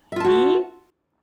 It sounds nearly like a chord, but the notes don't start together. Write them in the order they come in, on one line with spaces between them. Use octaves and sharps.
E5 F4 A5 F#4